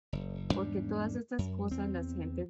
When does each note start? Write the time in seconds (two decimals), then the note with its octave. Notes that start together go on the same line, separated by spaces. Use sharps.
0.13 F#1
0.50 E2 G#2 G3 D4
1.38 F#2
1.71 E2 C4